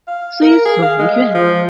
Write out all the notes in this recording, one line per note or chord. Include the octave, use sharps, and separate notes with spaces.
F5
A#4
G#4
F5
G#3
F3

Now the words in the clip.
虽死无怨，